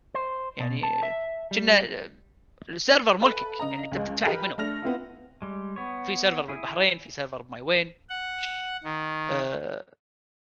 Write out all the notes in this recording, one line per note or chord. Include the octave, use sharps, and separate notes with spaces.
C5
B2
A5
E5
G3
A4 B4
C#3 D#5 A#5
C#2 G#3
G4 A#4 B4 D#5 B5
A3 D4 F6 A#6 F7
B3 C4 E4 F4
G3 G#3
B3 C#5
E4 G#4
F#5
D#3